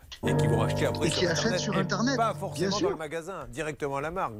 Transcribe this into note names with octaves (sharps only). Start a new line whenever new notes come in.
G1 E4 A#4 G#6